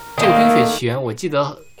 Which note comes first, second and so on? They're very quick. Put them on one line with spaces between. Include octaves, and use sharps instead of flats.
D#3 A3 A#3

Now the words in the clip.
这个《冰雪奇缘》，我记得，